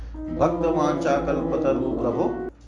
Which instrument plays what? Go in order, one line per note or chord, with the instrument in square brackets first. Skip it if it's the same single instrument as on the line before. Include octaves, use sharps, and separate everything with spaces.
[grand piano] D#4
[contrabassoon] E3
[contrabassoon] F3 [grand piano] E4
[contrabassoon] E3 [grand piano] D#4
[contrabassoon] F3 [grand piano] D4
[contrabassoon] E3
[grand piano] C#4
[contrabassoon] F3
[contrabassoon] E3 [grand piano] C4
[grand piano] C4
[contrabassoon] D#3
[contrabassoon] E3 [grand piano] C#4
[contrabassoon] D#3 [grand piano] C#4
[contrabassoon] A#2 [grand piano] C#4
[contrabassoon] C3 [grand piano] D#4
[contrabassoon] A2
[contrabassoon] A#2 [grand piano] F4
[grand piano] F#4
[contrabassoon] E2
[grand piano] F#4